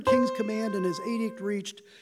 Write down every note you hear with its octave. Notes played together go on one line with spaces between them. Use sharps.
C5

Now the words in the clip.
king's command and his edict reached,